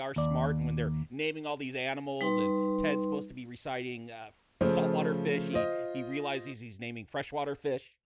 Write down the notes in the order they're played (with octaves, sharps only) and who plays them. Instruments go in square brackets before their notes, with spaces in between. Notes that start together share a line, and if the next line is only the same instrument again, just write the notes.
[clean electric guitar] D#2 D5
[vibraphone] G3 D#4 B4 C6
[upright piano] C#3 F3 A3 C5
F4 C5 D#5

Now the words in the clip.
are smart, and when they're naming all these animals, and Ted's supposed to be reciting uh, saltwater fish, he he realizes he's naming freshwater fish.